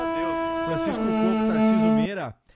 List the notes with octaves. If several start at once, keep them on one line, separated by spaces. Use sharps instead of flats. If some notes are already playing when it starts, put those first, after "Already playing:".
Already playing: E4
A3
A3